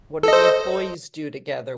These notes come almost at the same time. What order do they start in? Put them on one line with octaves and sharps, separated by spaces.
A4 D#5 C5